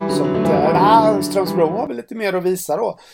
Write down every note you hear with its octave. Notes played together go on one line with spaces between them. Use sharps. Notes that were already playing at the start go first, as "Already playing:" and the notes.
Already playing: E3 G3
D3 F#3
D3 F#3
F#3 A3
E3 G3
F#3 A3
E3 G3
D3 F#3
E3 G3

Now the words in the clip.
Så att eh, Strömsbro har väl lite mer att visa då.